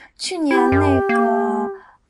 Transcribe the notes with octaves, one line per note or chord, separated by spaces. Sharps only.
E4 G4
F#2
A#3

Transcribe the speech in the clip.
去年那个。